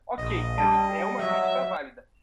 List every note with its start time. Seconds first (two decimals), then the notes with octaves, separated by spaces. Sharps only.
0.18 A#1 D#5
0.58 G3 D4 A5
1.19 F#3 E5